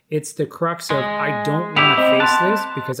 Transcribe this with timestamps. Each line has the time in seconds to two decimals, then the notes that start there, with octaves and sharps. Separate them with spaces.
0.90 G#3
1.76 B3 E4 G4 G5 E6 F7
1.98 C4 D#5 B5
2.20 A5 C6 F#6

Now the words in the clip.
It's the crux of I don't want to face this because